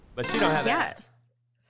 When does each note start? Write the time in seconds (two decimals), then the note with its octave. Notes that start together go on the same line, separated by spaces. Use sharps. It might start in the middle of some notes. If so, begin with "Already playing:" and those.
0.24 C5
0.29 F#4
0.34 D4
0.39 F4
0.44 A#4